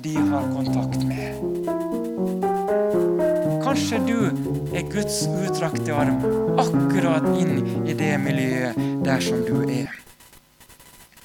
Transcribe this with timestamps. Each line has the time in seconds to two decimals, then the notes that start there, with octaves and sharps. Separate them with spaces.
0.16 G2
0.41 C3
0.66 C2
0.91 C2
1.17 G#3
1.42 F3
1.67 E4
1.92 A#3
2.17 F#3
2.43 G4
2.68 G#3
2.93 F3
3.19 D#4
3.45 D#3
3.70 G2
3.95 C4
4.20 C#3
4.45 D2
4.71 D2
4.96 G#3
5.21 D#3
5.47 F#4
5.73 A#2
5.97 C2
6.23 A3
6.48 E3
6.74 C#3
6.98 C4
7.24 F#3
7.50 A#2
7.75 A#2
8.00 G3
8.25 D#3
8.51 E4
8.77 C#3
9.01 F2
9.26 A3
9.51 C#3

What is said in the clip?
de har kontakt med. Kanskje du er Guds utrakte arm akkurat inn i det miljøet der som du er.